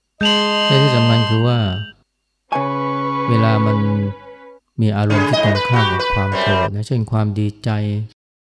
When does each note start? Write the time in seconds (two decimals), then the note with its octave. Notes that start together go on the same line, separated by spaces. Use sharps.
0.21 G#3 D#5 A5 C6 G6 F7 F#7
2.52 C#3 C#4 B4 G#5 C#6
5.10 C#3 G#4
5.33 G#2 D#5
5.55 B4
5.73 F#4 G4
5.99 B4
6.32 F#2 G3 C4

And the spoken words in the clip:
และที่สำคัญคือว่าเวลามันมีอารมณ์ที่ตรงข้ามกับความโกรธนะเช่นความดีใจ